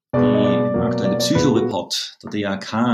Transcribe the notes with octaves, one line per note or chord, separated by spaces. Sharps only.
B2 G#3 B3 D5
D#5
D5
B2 F#3 A#3
D5
D5
A#2 G#3 B3 B4
F#4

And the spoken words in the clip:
die im aktuellen Psychoreport der DAK